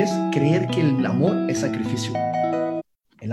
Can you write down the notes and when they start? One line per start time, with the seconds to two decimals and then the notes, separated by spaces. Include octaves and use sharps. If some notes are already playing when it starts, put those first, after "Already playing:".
Already playing: F#3 E5 G#5
0.11 E4
0.40 B2
0.69 B3
0.99 F#3
1.27 E4
1.57 A2
1.86 B3
2.15 E3 D#5 F#5
2.34 D#5 F#5
2.44 E4
2.53 B4 D#5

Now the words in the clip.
es creer que el amor es sacrificio. El